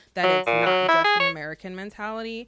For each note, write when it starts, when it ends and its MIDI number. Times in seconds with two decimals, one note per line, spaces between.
0.23 0.38 54
0.47 0.65 46
0.66 0.87 54
0.88 1.02 64
1.04 1.17 68
1.20 1.29 73